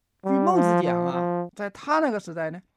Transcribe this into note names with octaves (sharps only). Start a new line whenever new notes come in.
G3
F3
F3
F3